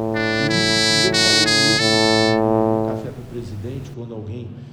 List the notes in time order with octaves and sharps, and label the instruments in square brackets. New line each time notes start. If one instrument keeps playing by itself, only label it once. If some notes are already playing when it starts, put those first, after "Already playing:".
Already playing: [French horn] A2
[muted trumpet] D4
E4
F#4
G#4
[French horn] A2 [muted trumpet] A4